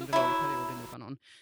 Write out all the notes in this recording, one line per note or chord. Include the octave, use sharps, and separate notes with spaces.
F#3 E4